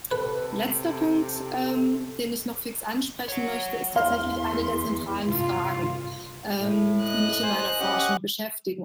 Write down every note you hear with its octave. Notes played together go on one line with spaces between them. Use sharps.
C3 A4 B4
C#5 F#5
E2 F5 C6
C2 G2 F4
A2
D#5 F#6
C5 G#5
C#4 G4 F#5